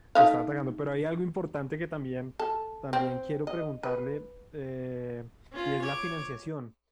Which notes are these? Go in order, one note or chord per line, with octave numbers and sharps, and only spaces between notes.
A3 D#4 F5
A4
C4
D#5
B4
C#4 F4
C#5 D6